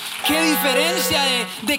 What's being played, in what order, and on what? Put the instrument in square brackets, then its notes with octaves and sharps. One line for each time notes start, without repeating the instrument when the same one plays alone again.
[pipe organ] F#3 [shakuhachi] B4 [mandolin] G#5 D6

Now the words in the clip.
Qué diferencia de, de,